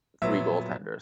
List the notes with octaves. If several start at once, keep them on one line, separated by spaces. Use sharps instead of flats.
A#2 F#3 B3 E5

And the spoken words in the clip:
three goaltenders.